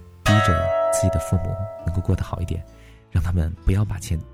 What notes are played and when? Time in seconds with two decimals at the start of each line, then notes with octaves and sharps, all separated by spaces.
0.26 D#4 C#5 E5 F#5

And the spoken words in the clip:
逼着自己的父母能够过得好一点，让他们不要把钱